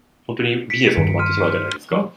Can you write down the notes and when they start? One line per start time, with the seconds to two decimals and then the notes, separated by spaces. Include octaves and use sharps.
0.70 B6 C#7 D7
0.97 G2 D#3
1.19 C6 F6 D#7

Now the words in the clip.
本当にビジネスも止まってしまうじゃないですか本。